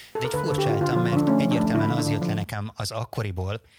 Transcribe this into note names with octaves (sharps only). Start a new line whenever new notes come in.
A4
A#4
D3 B4
D3 A4
G4
D3 F4
D3 F4
F4
F3
F4
D3 D4
A3 C#4
F3
D4
A3
D3 E4
D3
D4
D3
F3